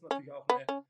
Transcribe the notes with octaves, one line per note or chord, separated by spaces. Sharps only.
C#4
B3
C#4